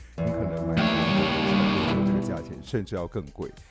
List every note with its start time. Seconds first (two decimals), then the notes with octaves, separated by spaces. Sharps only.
0.18 E2 E3
0.77 D#2 A3 C#5 D5 G5
1.10 C#3 G3
1.83 B2 E4